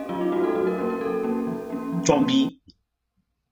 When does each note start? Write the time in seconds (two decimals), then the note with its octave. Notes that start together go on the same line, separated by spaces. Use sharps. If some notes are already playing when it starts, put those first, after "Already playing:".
Already playing: A3 C#4 D#5 F5
0.09 F#3 F4
0.21 D#4
0.32 A3 C#4 F#4
0.44 A4
0.55 F#3 F#4
0.67 A#4
0.78 A#3 C#4
0.90 A#4
1.00 F#3 A4
1.23 A#3 C#4
1.47 F3
1.70 A#3 C#4
1.92 F3
2.15 A#3 C#4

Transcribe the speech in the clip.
装逼，